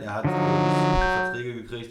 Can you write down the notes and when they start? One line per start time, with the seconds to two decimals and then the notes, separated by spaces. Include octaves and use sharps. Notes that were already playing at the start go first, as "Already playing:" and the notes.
0.25 D3 F3 F#3 D#4
1.01 G6